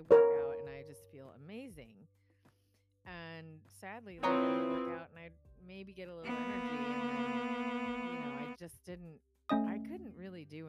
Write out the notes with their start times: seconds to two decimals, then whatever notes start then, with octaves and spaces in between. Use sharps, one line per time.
0.11 A#4 C#5
4.23 C4 E4 F4 B4 C#5 A#5 D#6
6.24 A#3 B3
9.49 A3 C#4 D#5 D#6